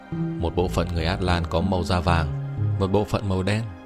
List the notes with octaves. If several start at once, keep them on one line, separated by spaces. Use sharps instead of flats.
E3
A1
A1
D#2
G#3
C#3
G#2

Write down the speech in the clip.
Một bộ phận người Atlan có màu da vàng, một bộ phận màu đen,